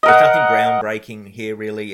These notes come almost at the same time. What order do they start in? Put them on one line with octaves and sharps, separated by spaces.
D#5 A#4 F#5